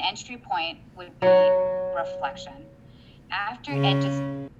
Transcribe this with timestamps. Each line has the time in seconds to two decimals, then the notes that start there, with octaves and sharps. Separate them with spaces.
1.22 F#3 F#4
3.71 C#3